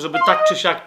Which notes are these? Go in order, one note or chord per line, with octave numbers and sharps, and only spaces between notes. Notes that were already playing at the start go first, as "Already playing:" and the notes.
F5
C6
D#5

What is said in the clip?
żeby tak czy siak